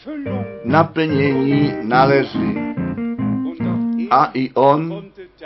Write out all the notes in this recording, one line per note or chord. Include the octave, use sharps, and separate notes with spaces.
G#2 G3 A#4 D5
G#2 D#3 G3
G#2 D#3 C5
C5
G4 A#4
C3 D#3 G#3 D#4 G4
C3 D#3 G#3 D4 F4
F2 D3 F3 G#3 C4 D#4
A#3 D4
F2 D3 F3 G#3 C4
A#3
A#2 F3 G#3 C4
A#2 F3 G#3 A#3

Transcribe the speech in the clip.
naplnění nalezli. A i on